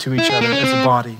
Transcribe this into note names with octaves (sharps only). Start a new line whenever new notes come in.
E4
G#4
A#3
C#4
C4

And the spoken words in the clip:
to each other as a body.